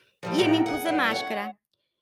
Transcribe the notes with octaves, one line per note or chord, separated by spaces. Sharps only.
F3 G3 A3
F2 A2 G4 F#5 A#5
G#4 F#5
G2 D4
C#5 F#5